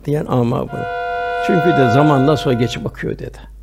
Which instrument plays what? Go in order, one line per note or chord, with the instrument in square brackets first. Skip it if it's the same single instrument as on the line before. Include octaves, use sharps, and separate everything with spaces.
[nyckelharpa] B4 F5